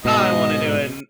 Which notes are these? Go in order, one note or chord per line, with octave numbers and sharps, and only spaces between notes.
G#2 B2 D#5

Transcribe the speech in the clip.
I want to do, and